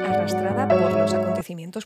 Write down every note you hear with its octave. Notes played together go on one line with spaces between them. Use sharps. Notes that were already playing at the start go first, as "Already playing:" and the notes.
Already playing: F#3 D5 F#5
G#2
F#3
G#2
F#3 C#5 E5
G#2
F#3